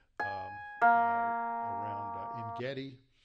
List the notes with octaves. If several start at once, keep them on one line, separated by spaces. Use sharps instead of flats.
G#5
A#3